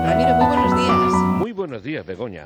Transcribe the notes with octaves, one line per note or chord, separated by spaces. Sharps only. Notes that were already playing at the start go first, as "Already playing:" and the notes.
Already playing: E2 F#5
E5
B3
F#5
B3 A5
B5
F#2
E6
F#3 D6
F#2 B5